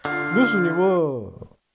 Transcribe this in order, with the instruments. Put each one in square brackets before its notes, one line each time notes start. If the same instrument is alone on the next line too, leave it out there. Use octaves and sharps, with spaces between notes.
[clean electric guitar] D3 [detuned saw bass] F4 [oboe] F5